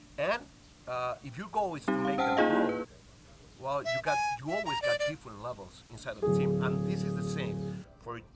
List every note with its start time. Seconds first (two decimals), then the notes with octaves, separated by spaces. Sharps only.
1.88 G3 C4 D#4 G4
2.05 F5
2.18 C#4 C5 F#5 G5 A5 F6
2.37 A#3 D#4 F4 G#4 D#5 F5
2.50 A#3 E4
2.69 B4
3.85 E5
4.06 G#5
4.48 E5
4.65 A#5
4.82 D5
4.99 D5
6.22 D1 G#4